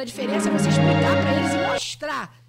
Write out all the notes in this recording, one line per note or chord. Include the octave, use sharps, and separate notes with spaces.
G3 G#3 C#4 D#4
G2 D#3 C#4 C#5 F5 A#5
C#5 F5 F#5 C#6